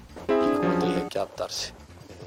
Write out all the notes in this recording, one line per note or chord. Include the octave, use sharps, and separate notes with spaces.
C4 E4 G#4 E5
D4
F3 F#3 C#4
F#5